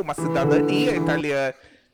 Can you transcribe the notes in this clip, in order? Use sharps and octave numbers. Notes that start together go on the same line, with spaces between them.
E3
D3
D3
E3